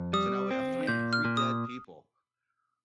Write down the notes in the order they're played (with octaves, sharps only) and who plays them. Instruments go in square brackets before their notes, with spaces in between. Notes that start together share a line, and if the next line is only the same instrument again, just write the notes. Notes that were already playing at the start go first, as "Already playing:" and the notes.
Already playing: [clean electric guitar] F2
[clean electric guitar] G3 [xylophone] D#6
[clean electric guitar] C4
[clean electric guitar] A#2 [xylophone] G6
[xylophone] F6
[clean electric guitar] A#2
[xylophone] D#6